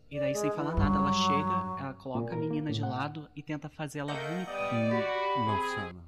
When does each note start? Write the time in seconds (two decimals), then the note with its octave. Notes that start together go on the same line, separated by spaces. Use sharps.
0.13 D5
0.33 G#3
0.56 E3
0.77 G2 F#3
2.15 A#2
2.32 A#4
2.51 A#3
2.69 A2
2.83 F#5
4.08 A3 A#3 D#5 F#5 G6
4.48 G3 B3 D5 D#6
4.91 F#4 G4 B5
5.44 C4 G#4